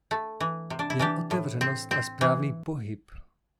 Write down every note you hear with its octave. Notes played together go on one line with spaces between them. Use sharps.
A3
E3
C3
D4
E4
E3 D4 G4
A2
C4
C4
E3